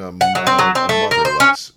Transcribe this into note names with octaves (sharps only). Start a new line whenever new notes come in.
F#5
F#3
C4
F#3
C4
A3
A#4
C5
C#4